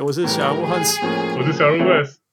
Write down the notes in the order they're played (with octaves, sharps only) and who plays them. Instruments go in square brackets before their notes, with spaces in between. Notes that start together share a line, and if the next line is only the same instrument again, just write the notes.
[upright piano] A2 E3 G3 [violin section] A#4
[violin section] G#4
[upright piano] A2 F3 A#3 C#4
[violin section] G#4
[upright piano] C3 E3 A3 C4 E4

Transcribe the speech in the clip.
我是小人物 Hans，我是小人物 Wes。